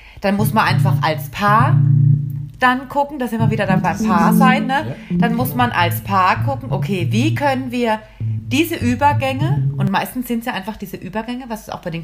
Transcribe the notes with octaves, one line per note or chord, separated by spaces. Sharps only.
A#2 D3
A#2 D3
C#3
A#2 D3
A#2 D3
E3 G3
A3
G3
F3 A3
F3
E3 G3
A#2
A2
A2
A2
A#2
C#3
A#2
A2
G2
A2
C#3
D3
C#3